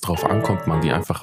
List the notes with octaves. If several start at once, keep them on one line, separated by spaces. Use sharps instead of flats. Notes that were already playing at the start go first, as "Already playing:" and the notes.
A4 G#5 F7
E3 D#4 A4 D5 E5
C#5 D5 A#5 E6 B6
F3 A#3 G#4 A#5 C#6
D#3 B3 G#4 A#4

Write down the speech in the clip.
drauf ankommt, man die einfach